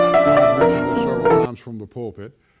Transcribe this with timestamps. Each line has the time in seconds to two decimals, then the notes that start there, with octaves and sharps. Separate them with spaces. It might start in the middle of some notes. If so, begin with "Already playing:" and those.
Already playing: F3 D4 D5
0.14 E5
0.25 D3
0.37 D5
0.60 F2 A#4
0.96 A#3
1.25 A#4
1.30 E3 A4